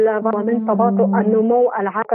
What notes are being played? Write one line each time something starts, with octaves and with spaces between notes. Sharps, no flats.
A3
A3
G3